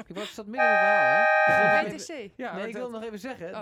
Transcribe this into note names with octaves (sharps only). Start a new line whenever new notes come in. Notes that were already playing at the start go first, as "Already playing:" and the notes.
D#5 G5 G#5